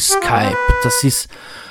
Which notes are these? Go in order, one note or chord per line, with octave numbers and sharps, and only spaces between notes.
G4
F4
A#3
C4
B4